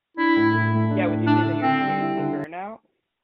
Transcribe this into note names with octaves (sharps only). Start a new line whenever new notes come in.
D4 E4
A2
A2
A3
D4
A2
D4 E4
D3
D3 C4
G3
E4
D3